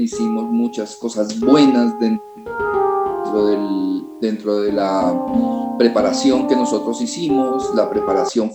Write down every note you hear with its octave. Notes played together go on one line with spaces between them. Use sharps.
G#4
G#4
A#4
G#4
G4
F4
D#4
D4
C4
C4
A#3
C4
D4
G4
G#4
G#4
G4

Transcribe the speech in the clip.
hicimos muchas cosas buenas dentro, del, dentro de la preparación que nosotros hicimos. La preparación